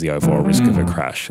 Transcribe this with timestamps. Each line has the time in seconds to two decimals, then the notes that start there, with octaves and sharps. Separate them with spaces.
0.22 C#3 E3 A3
0.45 G3
0.59 B3
0.71 D#1 F2 F3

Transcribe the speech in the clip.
the overall risk mm. of hmm. a crash.